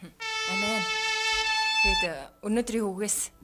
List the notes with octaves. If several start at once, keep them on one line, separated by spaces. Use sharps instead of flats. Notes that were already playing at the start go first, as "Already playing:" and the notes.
A4
A5